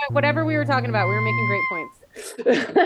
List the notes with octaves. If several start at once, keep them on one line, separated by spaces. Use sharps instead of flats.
A#2
C6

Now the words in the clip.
Whatever we were talking about, we were making great points.